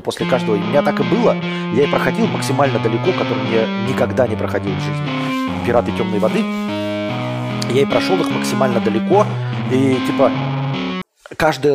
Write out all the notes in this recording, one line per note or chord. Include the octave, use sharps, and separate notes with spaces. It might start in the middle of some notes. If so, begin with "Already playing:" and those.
F3
G#3
F3
F3
F3
B2
B2
C4
G3
G2
G2
D3
C4
F#2
F#3
G#3
D#4
B2
G#3
C#4
G#3
G3
B2
A2
C4
C#3
F#3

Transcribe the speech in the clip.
после каждого... У меня так и было. Я и проходил максимально далеко, который мне никогда не проходил в жизни. «Пираты темной воды». Я и прошел их максимально далеко. И типа каждое